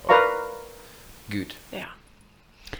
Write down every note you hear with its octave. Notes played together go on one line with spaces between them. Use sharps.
A#4 B4 D5 F5 A#5 C#6